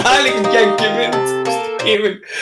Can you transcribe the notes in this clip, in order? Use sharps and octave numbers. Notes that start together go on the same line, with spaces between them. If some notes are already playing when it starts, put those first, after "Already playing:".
G3 D4
D#4
A#3 D#4
D#3 F4
C3 A4
A#3 A4
A#2 C5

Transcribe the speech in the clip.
Það er líka geggi mynd Steven